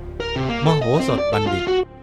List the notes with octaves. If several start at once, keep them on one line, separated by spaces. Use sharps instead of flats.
A#4
C3
A#3
A4
D#5
C4
D5
A4
F4
F#4